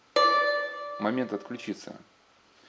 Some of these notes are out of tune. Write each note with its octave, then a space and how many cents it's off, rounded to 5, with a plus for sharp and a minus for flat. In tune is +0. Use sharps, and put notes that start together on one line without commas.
D5 -15